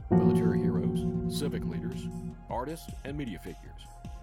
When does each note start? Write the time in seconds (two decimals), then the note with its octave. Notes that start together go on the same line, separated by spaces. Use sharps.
0.11 F#2 A2 E3 F3 A#3 F#4